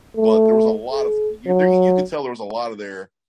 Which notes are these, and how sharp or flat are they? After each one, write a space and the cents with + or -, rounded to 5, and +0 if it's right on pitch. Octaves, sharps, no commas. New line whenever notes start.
A3 +0
G#4 +45
F#3 -15